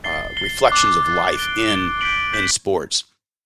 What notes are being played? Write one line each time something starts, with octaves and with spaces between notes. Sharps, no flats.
A6 C7 G7
A6 C7 G7
D6 F#6 A6
D6 F#6 A6
A6 D7 G7
A6 D7 G7
G6 B6 D7 F#7
G6 B6 D7 F#7